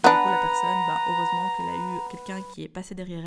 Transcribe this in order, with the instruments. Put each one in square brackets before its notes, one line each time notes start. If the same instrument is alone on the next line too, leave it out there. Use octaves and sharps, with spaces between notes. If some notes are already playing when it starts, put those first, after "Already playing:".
[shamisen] B3 D4 [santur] B4 F#5 [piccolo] A#5